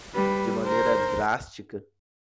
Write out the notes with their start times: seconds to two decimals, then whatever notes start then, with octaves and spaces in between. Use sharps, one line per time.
0.15 G3 B4
0.63 A#4 C5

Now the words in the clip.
de maneira drástica